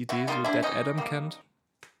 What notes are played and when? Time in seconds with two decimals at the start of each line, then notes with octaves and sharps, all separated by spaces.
0.09 E4 F#4
0.27 G3 A#3 D#4 F4
0.44 D4 E4
0.63 E3 C#4 D#4
0.98 G3 A#3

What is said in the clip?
Idee, so Dead Adam kennt.